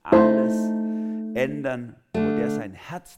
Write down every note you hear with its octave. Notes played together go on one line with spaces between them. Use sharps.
A3 D#4 E4 C5
D3 A3